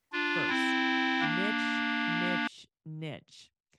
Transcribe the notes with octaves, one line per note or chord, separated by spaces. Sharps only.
D4 F4
C4 E4
A#3 D4